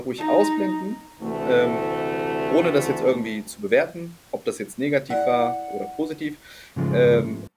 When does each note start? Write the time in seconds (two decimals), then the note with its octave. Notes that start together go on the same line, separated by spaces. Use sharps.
0.18 D#4 A#5
1.21 D2 C3 E3 A3
5.10 E4 D5 F#5
6.76 G#2 C#3 F3 G#3 A3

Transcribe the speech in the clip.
ruhig ausblenden, ähm, ohne das jetzt irgendwie zu bewerten, ob das jetzt negativ war oder positiv. Ähm,